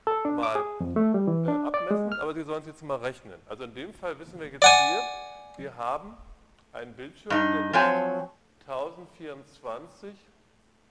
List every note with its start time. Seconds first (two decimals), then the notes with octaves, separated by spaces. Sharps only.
0.07 A4
0.25 D4
0.43 D6
0.55 G#4
0.80 F2
0.96 A3
1.14 G3
1.27 E3
1.48 D4
1.74 D5
1.91 G#3
2.12 F6
4.62 D5 F#5 G#5
7.30 G2 D#4
7.73 F3 F#3 C4 C#5 G#5 A5